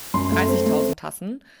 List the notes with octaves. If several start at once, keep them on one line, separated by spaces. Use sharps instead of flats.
F#2 C6
A3
C4
A3